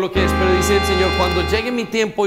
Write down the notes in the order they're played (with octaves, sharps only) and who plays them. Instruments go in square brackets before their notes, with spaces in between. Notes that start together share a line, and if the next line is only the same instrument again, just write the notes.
[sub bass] D#2 [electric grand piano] D#3 G#3 C4 [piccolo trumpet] G4 [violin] G#4 F5